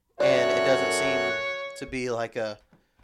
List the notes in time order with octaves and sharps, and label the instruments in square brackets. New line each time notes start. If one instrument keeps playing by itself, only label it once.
[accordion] F#2 F#4 F#6 [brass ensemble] A4 A#4 E5 [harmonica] C#5 [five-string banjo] D5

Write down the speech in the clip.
and it doesn't seem to be like a